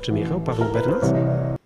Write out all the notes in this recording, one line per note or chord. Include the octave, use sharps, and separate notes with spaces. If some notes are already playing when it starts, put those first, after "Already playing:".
Already playing: B4
A1 A2 E3
A4
A#4
B4
C5
C2 C3 E3 C#5
D#5
D5